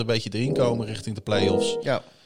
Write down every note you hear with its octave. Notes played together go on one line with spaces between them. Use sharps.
E2 C#3 E3 G3
A2 E3 G#3 B3 A#4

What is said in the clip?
een beetje erin komen richting de playoffs. Ja.